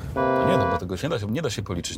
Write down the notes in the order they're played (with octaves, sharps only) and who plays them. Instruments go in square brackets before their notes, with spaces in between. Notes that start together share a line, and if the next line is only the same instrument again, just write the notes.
[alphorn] C3 [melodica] A#3 B4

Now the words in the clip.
No nie, no bo tego się nie da się, nie da się policzyć.